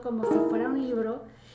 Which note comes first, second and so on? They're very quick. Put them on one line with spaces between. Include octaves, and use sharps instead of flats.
A#4 G#4 D#4 E4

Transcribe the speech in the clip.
como si fuera un libro